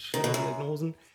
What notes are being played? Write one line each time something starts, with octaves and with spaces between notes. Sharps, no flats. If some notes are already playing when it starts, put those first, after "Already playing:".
D#3
B2
F#2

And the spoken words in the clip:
Schlimme Diagnosen.